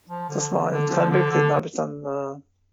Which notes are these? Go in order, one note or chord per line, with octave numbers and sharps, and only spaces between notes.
F3
D3
D3
F3
D3
D3